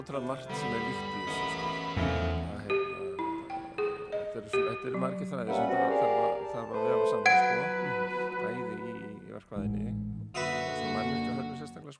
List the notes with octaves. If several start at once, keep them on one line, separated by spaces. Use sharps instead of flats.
C3
D3 G3 B3 B5
A1 B3 C#4 A#4 D#5
E2 F3 A3 D#4
G4
E4
G5
G#4
D#5
G4
F#3
G3 A#3 C#4 B4 E5 F#5
C4 C#4 F#4 F#5
G4 G#4 A#4 D5 F5
A5
A3 B4 C5
F#3 B4 F#5 G#6 D7
A1 G#2
F#2 D3 A#3 F#4 B4 E5 D#6